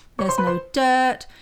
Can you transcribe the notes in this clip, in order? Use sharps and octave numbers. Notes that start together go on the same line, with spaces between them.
C#5 C#6
C5 C6
B4 B5
C5 C6